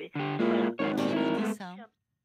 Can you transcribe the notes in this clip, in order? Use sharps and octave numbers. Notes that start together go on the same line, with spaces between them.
D3 G4
A#2 G#3 A#3 E4
G#1 C4 A#4 C#5
A#2 G4 D5
E4 A#4
G#3 A3 B3